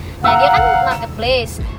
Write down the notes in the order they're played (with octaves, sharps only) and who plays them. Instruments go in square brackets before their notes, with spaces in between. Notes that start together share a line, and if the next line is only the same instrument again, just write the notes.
[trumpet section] F5 F#5 [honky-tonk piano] A#5 E6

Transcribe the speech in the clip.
nah dia kan marketplace